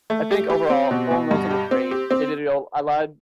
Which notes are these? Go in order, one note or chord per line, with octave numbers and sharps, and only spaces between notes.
A3
G4
G4
C4
B2
B2
G2
G4
C4
G4
C4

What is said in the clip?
I think overall, Owen Wilson was great. They did it a lot.